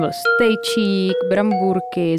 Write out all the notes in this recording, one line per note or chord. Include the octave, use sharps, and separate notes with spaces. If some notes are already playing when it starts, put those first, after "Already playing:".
Already playing: F5
A#4 F6
A#4
B4
F#5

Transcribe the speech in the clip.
byl stejčík, brambůrky,